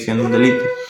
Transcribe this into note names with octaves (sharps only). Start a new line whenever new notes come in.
B4
F#4
B4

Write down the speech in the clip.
siendo un delito.